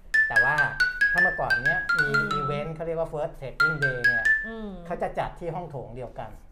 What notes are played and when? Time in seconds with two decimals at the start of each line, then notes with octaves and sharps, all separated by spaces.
0.14 A6
0.36 G#6
0.58 G6
0.80 F#6
1.01 G#6
1.18 A6
1.50 G6
1.66 G#6
1.89 F6
1.99 F#6
2.14 F6
2.31 E6
3.60 F6
3.82 G6
4.04 G#6
4.25 A6